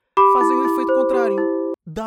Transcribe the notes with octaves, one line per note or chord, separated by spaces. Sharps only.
G4 B5 D6
E4
E4
C5
G4
E4